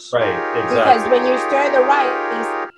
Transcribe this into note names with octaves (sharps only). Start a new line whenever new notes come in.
D#4 F4 G4 G#4 A#4 C#5